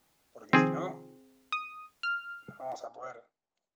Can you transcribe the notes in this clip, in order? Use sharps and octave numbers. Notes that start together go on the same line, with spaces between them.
C3 D#3 F3 C4 G#4
D#6
F6